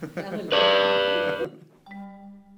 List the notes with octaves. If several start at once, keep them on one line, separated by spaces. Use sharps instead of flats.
B4 D5